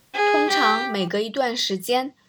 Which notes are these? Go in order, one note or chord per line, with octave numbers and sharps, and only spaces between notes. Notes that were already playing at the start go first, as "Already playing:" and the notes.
G#4
G4